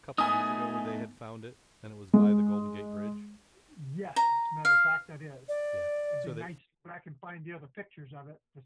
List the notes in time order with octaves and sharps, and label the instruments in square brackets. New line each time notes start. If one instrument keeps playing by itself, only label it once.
[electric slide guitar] A3 B3 D#4 [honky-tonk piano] G#5 D#6
[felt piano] G#3
[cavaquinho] A#5
F5
[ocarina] D5